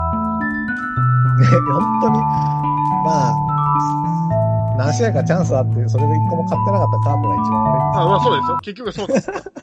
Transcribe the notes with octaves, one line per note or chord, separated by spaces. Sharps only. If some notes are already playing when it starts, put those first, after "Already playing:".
Already playing: E2 E5 F#5 B5 E6
A3
D4 A6
A6
B3 F#6
E6
F#6
B2 E6
B2
E6
D4 D6
B5
A3 A5
A5
D3 F#5
A5
D3
D4 B5
A5
F#3 F#5
A5
D3
D3 E6
D6
B5
D4 A5
E3
A2 E5
A2
B3 F#5
E3
A2
A2
A3 A5
F#3
A2 B5
A2
D4 F#5
B5
A3 D6
A5
D3 E5
F#5
D3 A5
B5
B3 B5
E6